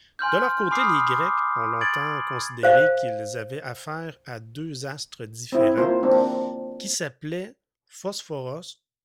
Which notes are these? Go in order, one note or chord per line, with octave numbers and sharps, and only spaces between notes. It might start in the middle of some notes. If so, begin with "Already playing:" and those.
G#5 C6 F6 G6
G#5 B5 D6 D#6 F6 C7
D6
G#6 A6 D7 F#7
C5 F5
C4 E4
A#3 F4 C5
A#3 C4 D4